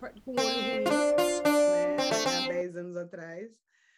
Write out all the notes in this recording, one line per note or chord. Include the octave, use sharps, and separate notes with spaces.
C4
F4
D4
F4
D4
C4
A3
C4